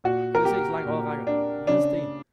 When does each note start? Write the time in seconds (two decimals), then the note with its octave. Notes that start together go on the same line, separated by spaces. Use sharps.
0.04 A#2 F#4
0.35 A#4
0.45 A#3 G4
0.86 A#2
1.27 A#3 D4
1.67 C#3 D4